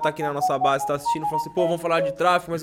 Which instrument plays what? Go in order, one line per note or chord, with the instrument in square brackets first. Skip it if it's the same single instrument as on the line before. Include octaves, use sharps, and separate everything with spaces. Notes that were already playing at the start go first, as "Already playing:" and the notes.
[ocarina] A#5
G#5
F#5
F#5
G#5
A#5
G#5
A#5
E5
C#5